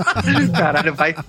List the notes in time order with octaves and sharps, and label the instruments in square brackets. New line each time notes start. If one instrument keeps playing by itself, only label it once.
[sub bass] G2
F3
B2
F3
E3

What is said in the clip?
Caralho, vai,